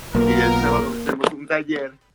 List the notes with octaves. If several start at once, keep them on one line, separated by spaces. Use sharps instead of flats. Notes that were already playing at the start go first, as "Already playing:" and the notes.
B1 A#3 B3 F4 A#4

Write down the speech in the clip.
y el sábado ofrecemos un taller